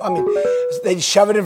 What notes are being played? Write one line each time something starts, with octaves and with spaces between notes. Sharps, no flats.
G#5
F#4
G#4
D5
B4